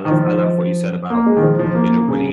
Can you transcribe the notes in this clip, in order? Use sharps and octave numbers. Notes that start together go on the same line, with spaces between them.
D#3
F3
A#3
G#3
D#3
F3
F3
A#3
C#3